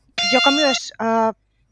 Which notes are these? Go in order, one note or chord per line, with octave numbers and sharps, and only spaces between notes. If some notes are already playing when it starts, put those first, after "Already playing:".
F5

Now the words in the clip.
joka myös äh,